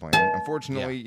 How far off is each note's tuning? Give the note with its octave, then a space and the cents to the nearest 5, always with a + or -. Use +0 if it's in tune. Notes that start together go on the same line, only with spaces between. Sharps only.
A5 -35